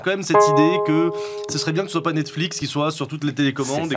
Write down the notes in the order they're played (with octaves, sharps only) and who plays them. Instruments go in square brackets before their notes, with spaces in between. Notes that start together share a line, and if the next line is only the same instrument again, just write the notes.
[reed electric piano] G#4 D#5 G#5 C6